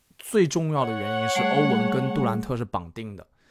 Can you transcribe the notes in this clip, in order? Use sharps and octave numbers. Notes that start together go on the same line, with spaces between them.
C#5 F#5
G3 A3 G#4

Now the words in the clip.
最重要的原因是欧文跟杜兰特是绑定的。